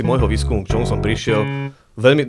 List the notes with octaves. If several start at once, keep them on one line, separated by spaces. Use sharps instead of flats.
E3
C#2
F#1
C#3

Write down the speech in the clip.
môjho výskumu, k čomu som prišiel, veľmi,